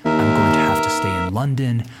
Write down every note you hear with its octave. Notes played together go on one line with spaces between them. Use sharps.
D#2 A#4 E5